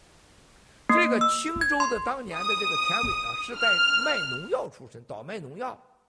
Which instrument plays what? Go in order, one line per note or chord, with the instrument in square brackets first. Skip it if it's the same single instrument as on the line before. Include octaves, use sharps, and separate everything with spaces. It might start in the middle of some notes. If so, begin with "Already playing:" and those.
[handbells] A#3
E6
G#6
C6
[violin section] D#6
F6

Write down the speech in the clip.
这个青州的当年的这个田伟呢，是在卖农药出身，倒卖农药，